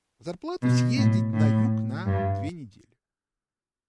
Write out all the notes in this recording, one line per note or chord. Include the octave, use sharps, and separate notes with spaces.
B2
A2
A2
G2